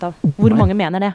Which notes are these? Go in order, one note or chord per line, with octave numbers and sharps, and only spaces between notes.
C#3
G#2
E2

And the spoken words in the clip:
ut av hvor mange mener det.